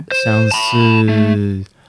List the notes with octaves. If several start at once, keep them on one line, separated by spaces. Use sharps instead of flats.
C5
A5 B5
A3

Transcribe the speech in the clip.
像是